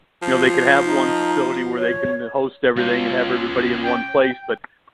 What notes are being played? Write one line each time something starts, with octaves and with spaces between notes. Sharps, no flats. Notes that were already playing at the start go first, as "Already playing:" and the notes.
F3
D#4
C#5
C#4 F4
G5